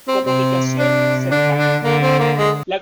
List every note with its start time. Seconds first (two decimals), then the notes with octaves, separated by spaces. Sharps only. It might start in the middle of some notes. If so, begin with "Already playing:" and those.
0.08 C4
0.25 C3 C4
0.78 D4
1.31 D3 D4
1.58 D4
1.84 D3 A#3
2.02 C4
2.20 A#3
2.38 G#3